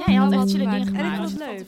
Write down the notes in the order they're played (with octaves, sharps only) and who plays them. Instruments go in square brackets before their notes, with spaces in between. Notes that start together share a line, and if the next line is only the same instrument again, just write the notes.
[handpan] G3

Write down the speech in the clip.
Ja, je had echt chille dingen En ik gemaakt. Als vond je het het van leuk.